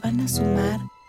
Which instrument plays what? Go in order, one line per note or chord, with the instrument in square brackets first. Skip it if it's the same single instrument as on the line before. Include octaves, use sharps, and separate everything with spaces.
[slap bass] B2 G3
[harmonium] E2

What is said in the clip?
van a sumar